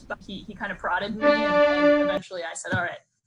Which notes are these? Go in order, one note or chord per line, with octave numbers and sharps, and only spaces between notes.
D4 D5